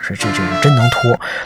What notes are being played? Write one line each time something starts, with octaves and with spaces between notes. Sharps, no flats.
D3 A3 D4 F4
E5
F5